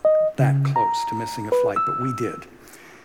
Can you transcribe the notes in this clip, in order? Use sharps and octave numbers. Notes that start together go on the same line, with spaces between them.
D#5
C#3
A#5
B4
E6